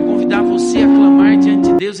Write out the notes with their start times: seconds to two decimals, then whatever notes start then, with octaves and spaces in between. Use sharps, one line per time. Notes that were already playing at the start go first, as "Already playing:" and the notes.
Already playing: F3 B3 D4
0.33 F4
0.76 C#4
1.19 F#3
1.63 F4